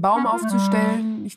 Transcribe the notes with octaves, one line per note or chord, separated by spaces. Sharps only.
C#4
G3
F4
A3
G3